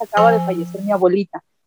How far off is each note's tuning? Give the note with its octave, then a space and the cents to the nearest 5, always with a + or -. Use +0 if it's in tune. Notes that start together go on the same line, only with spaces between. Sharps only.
F3 +0 C5 -5 G#5 +0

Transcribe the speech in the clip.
Acaba de fallecer mi abuelita